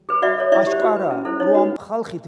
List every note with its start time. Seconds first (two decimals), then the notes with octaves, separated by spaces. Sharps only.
0.09 G#4 B4
0.22 F#4 D5 E5
0.38 A4 C#5
0.52 E4 D5 E5
0.67 G4
0.72 C5
0.82 F#4
0.96 B4
1.11 C#4
1.25 E4 A4 C5
1.40 D#4 C#5
1.55 F#4 B4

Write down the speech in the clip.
აშკარაა, რომ ამ ხალხით